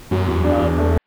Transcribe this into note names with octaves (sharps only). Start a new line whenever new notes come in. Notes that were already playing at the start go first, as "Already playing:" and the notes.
F#2 F#3
E2
D4
A3